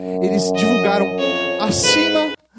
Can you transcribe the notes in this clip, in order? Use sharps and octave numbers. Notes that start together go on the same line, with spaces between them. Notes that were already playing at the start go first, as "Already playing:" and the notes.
Already playing: F#2
D#5
F2 C#5
G#2 B4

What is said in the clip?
eles divulgaram acima,